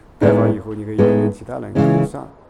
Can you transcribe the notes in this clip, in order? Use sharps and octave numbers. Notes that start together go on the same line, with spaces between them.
A2 G#3 B3 D#4 A4
A2 G#3 B3 D#4 A4
C#3 E3 G#3 C#4